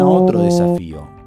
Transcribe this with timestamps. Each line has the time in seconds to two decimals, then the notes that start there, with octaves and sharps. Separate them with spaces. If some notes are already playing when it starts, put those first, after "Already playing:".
Already playing: F#3
0.32 F3